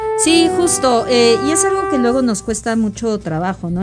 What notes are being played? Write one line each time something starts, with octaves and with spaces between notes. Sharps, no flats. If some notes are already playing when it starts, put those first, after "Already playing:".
Already playing: A4
G2 F#3 B3 D#4 F#4
G4
A2 F#3 A3 E4 G4